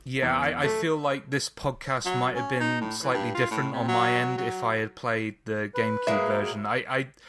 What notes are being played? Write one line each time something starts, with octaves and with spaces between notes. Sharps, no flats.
E2
A3
F#3
C#4
D#4
A2
E3
G2
F4
A2
C3
F#3
F#3
B4
F#3 G#3 A#3 E5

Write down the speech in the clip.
Yeah, I, I feel like this podcast might have been slightly different on my end if I had played the GameCube version. I, I,